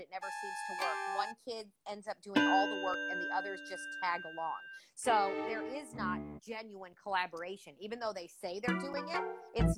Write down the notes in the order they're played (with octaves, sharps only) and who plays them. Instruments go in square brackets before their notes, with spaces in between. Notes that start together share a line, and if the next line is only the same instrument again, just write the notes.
[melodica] G#5 A5
[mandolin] G4 C6 D6
[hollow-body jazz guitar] D4 B4 [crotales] G6 F7
[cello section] D#4 G4 A4
D2
[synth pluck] F#3 E4 F#5 B5 D6 F6
B4 D5
F#4 A4 A#4 F5 G5
A#1 F#2 E3 E5